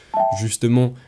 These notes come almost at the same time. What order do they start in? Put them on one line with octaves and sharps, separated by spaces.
A5 E5 G5